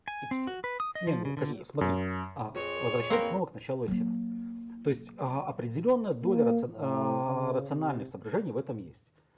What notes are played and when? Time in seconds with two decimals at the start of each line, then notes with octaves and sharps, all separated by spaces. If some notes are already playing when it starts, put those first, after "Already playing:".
0.08 G#5
0.31 C4
0.47 F#4
0.64 B4
0.80 D#6
0.95 D#5
1.07 F3
1.25 C#3
1.37 D3
1.81 F#2
2.55 F2 G#4 C#5
3.10 A#3 C4 A#4 B4 C6
3.88 F#3 A#3
6.23 A#3
6.72 A2
7.27 C#3
7.68 C3